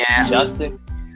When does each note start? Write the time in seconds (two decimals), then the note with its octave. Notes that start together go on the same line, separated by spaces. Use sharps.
0.17 F2
0.22 A#2
0.28 G3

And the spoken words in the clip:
yeah. Justin?